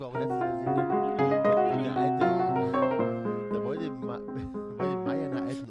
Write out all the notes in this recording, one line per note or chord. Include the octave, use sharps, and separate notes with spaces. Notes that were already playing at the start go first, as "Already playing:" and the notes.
C3 A#4
F#4
C4 F4
C#3 F#4
F4
G#3 F#4
C#3 G#4
D#5
G#3 D#5
F#4
C3
C3 F#4
F#3 F4
F#4
C3
A#4
C4 C#5
C5
A#4
A#2 C5
G#3
G#3
C4
G#3
C4
G#3
F#3 C#5
C#4
C#4